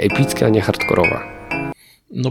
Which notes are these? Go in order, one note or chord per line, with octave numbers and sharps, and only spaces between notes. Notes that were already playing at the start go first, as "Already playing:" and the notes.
G#2 F3 G#3 C4 E4 D7 E7
C7 D7
C#7 D#7
C#3 E3 D7 E7